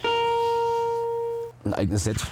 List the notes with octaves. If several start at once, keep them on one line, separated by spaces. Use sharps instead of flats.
A#4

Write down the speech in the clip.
ein eigenes Set